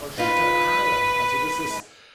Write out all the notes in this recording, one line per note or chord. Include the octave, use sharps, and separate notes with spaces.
D#4 F4 B4